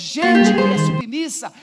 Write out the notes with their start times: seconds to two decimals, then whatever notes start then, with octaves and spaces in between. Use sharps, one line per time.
0.22 A#3 F4
0.35 G4
0.41 G3
0.46 G#4
0.58 G3 C5
0.76 D#3